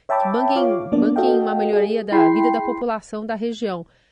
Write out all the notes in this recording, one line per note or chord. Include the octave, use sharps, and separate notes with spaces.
C#5 E5 G5 A5 B5 D6
F4 C#5 F5 D6
A#3 B3 D4 D5
F#4 A4 D#5 F5 G5
G#4
E4 G#4 G5 B5 C6 C7